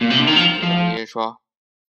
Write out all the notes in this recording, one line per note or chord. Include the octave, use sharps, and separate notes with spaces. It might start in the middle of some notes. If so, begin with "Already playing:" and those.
A#2
C3
D3
D#3
F3
F3